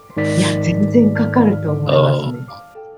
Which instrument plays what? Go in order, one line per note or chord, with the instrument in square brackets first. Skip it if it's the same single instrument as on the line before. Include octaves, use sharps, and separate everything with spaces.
[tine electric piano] G#2 D#3 D5 B6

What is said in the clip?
いや全然かかると思いますね